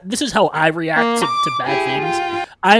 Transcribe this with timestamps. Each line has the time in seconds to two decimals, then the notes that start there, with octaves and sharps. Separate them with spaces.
0.95 A#3
1.24 D6
1.67 E4 G4 G#4
2.00 F4 G5